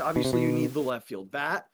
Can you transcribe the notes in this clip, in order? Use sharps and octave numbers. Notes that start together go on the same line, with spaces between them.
B2
C3
B2